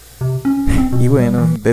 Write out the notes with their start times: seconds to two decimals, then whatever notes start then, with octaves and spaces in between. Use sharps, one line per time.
0.21 C3
0.45 C#4
0.78 C4
0.92 B2
1.19 G3
1.38 E3